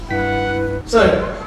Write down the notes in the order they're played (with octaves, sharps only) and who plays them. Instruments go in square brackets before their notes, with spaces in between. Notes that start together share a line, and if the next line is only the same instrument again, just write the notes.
[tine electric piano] G2 E4 B6 [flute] B4 [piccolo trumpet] F#5